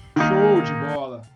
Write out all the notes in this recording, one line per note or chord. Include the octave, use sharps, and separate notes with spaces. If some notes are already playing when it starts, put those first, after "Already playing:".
D#3 A#3 D#4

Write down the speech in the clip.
Show de bola!